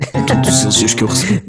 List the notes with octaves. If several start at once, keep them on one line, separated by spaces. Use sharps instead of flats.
C#3
C3
C3
A#2
C3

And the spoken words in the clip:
Todos os elogios que eu recebi.